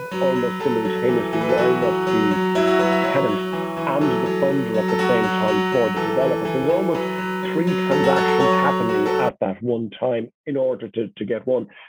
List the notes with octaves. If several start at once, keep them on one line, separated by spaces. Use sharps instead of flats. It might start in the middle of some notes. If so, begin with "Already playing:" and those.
Already playing: B4
F#3
F#3
F#3 A4
F#3
E3
E3
B4
A4
F#3 F#4
F#3
F#3
F#3
F#3 E4
F#4
F#3 B4
E5
F#3 C#5
F#3
E3
E3
F#3 A4
F#3
F#3
F#3
A4
F#3 F#4
F#3
F#3
F#3
E3 A4
E3
E3
E3
F#3 B4
F#3
F#3
F#3
F#3 A4
F#4
F#3 A4
A4
F#3 C#5
F#3
F#3 F#4
A4
F#3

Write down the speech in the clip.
almost simultaneously line up the tenant and the funder at the same time for the developer. So there's almost three transactions happening at that one time in order to, to get one.